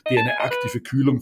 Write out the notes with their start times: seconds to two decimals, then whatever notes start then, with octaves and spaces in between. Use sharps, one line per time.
0.06 D#5
0.17 A5
0.28 G#5
0.39 D#5
0.50 B4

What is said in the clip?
die eine aktive Kühlung